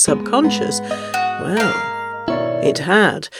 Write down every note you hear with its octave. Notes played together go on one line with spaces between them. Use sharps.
G#3 B3
G#2 G#3 B3
D#5
F#4
A#3 F5
B2 D#3 E4 C#5 D5